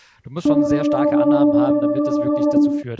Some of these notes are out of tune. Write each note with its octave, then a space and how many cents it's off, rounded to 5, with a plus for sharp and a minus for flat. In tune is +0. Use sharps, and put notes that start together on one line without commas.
D4 -10